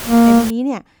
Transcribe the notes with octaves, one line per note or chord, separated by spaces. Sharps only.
A#3